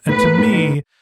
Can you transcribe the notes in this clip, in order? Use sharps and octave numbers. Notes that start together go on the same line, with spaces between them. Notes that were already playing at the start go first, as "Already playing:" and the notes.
A2 B4
A#3
A2
D#3